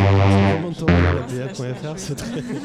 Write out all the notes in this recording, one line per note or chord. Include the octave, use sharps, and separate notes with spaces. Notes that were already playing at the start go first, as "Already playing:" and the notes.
Already playing: G2
F2